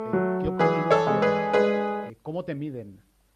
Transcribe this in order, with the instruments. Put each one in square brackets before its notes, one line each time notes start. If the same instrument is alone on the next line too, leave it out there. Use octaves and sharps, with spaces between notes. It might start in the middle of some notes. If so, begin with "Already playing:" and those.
Already playing: [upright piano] A3
F#3
[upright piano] E3 [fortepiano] G#4 B4
[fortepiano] A4 C#5
[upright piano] G#3
[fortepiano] G#4 B4
[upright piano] G#3 [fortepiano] G#4 B4